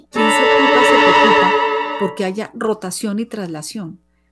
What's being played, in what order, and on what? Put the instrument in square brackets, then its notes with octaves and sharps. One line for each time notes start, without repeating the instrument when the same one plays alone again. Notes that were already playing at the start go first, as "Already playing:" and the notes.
[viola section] D4 A4 C#5 A#5 B5